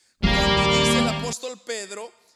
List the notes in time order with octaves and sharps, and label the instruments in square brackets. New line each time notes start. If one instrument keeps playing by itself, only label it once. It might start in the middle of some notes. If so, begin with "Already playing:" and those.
[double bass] A#1 D#2 [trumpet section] G3 [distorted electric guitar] A#3 A#4 [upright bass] C4